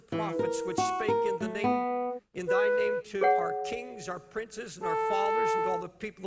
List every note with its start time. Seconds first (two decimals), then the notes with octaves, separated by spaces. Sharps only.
0.12 E3
0.39 A#4
0.78 F#4
1.08 A#4
1.40 A3
1.64 B3
2.47 B4
3.21 G#4 C#5 F#5
4.83 A4